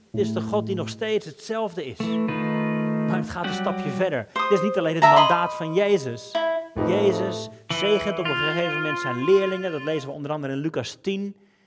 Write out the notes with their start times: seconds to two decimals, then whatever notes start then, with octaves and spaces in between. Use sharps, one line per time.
0.14 A2
2.00 E3 A3
2.28 D#3 A3 D#4 F4 B4
3.44 F#3 G3 F#4 G4 F#5
4.36 C5 D#6
5.02 A#4 E5 A5 A#5
5.16 D#5 B5 C6
6.35 E4
6.77 F2 A2 A3 D#4 G4 B4
7.70 E3
8.25 F4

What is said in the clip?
Dit is de God die nog steeds hetzelfde is. Maar het gaat een stapje verder. Dit is niet alleen het mandaat van Jezus. Jezus zegent op een gegeven moment zijn leerlingen. Dat lezen we onder andere in Lucas 10.